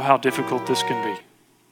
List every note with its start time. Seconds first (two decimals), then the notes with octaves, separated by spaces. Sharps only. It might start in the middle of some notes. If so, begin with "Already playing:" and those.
0.22 A#2 F#3 E4 G4
0.63 F#4 A#4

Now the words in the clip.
how difficult this can be,